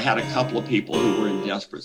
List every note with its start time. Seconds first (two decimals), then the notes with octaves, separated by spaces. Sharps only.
0.18 C#3 D#4
0.93 C#3 F#3 G3 A#3 D4 F4